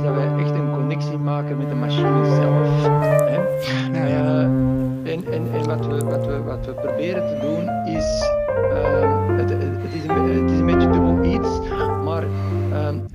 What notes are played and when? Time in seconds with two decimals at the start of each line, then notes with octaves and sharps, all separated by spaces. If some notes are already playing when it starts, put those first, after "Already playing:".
Already playing: D3
0.09 G4
0.16 A4
1.23 D3
1.98 F4
2.04 G4
2.31 C5
2.57 A#4
2.84 A4
3.02 D#5
3.11 D5
3.38 C5
3.66 C3
5.26 A#2 A#4
5.53 A4
5.80 G4
6.07 C5
6.78 D5
6.88 A2 C5
7.14 D5
7.41 D5
7.67 F5
7.95 D#5
8.21 D5
8.48 G2 C5
8.56 A#4
8.63 C5
8.75 A#4
8.85 C5
8.94 A#4
9.03 A4
9.29 F4
10.09 F2 G4
10.72 F4
10.81 G4
10.90 A4
11.17 A#4
11.33 G4
11.44 A4
11.71 G2 G4
11.80 A4
11.89 G4
12.51 F4